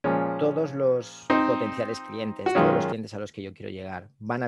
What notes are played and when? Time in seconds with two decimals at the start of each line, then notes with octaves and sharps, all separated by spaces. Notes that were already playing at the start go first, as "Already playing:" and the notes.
0.04 A#2 F3 G#3 C#4
1.30 C4 D#4
2.46 F#4
2.55 F#2 D#3 G#3 C#4 F4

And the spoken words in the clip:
¿todos los potenciales clientes, todos los clientes a los que yo quiero llegar, van a